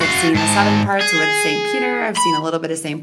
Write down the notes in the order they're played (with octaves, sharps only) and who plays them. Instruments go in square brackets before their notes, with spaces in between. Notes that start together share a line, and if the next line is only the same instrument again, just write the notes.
[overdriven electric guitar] F#4 F5
G#2 A5
G#4
B5